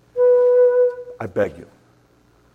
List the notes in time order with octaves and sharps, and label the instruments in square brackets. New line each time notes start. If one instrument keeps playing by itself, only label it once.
[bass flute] B4